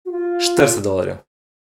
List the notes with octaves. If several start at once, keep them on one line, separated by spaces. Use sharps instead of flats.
F#4
F4